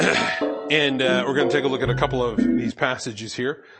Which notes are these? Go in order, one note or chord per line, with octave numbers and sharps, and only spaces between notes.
E5 F#5 A#5 E6
D4 A4 C5 C#5 D#5
G3 F4 F#4
F4 F#4 A#4 C5 C#5 F5
G#1 C3 F#6
A3 B3 C#4 E4